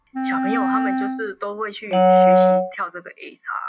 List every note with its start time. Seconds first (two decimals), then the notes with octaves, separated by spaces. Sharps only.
0.16 C4
1.91 F#3 C#5 F#5